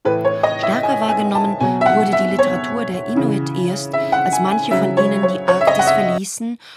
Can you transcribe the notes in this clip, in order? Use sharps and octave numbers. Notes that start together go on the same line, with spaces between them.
A2 E3 B4
C#5
D#5
E5
G#5
G#5
A5
B2 F#3 G#5
E5
F#5
E5
C#5
C#3 E3
E5
F#5
G#5
G#5
C#3 F#3 E5
C#5
C#5
C#5
E5
D#5
F#5
E5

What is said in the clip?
Stärker wahrgenommen wurde die Literatur der Inuit erst, als manche von ihnen die Arktis verließen